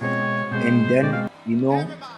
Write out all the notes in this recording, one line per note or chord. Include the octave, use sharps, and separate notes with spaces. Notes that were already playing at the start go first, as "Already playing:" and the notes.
B2 G#3 C4 C#5
B2 G#3 C4 C5
B2 G#3 C4 D5
F5